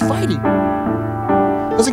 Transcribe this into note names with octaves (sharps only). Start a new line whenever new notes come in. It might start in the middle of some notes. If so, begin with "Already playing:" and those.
A2
G3 D4 G4
A2
G3 D4 G4